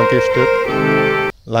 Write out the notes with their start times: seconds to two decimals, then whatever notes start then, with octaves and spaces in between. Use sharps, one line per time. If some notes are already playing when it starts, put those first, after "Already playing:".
Already playing: A#4 C5
0.30 A#4 C5
0.67 C3 D#3 G#3 C4 G4 A4